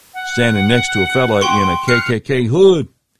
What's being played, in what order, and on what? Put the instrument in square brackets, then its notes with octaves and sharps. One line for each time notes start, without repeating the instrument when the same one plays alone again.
[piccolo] F#5
[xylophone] G5 C6 C#6
[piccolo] F6 [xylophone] F#6 C7 C#7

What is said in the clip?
standing next to a fella in a KKK hood.